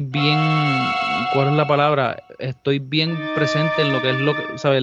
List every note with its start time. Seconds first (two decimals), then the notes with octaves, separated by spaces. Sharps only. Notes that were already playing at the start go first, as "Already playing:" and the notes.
0.15 F5 F#5 C#6 E6 F6
3.09 D#4 D6 A6